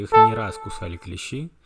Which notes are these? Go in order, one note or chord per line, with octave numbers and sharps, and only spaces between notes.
A4